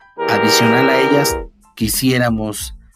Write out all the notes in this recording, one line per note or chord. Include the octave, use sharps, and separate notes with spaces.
E2 G4 A#4